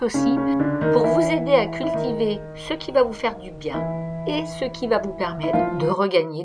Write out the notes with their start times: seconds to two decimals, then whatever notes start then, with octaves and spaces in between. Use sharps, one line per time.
0.14 C#3 C#4
0.36 C#3 C#4
0.59 D3 D4
0.81 D#3 D#4
1.04 E3 E4
1.83 E4
1.94 D#3 D#4
3.74 E3 E4
5.43 E4
5.53 F3 F4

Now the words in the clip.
aussi, pour vous aider à cultiver ce qui va vous faire du bien et ce qui va vous permettre de regagner